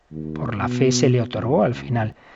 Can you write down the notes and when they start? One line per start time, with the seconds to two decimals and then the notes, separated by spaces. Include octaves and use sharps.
0.11 D#2
0.58 B2
1.33 F2
1.68 C#2